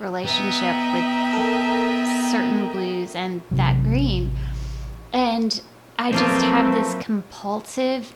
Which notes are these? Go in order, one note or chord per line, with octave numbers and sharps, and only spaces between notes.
B3 D#5 E5 G5 A#5
A4 A#4
A1 C3 F#3
F3 F#3 A3 A#3 C4 F4 B4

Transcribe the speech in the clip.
relationship with certain blues and that green. And I just have this compulsive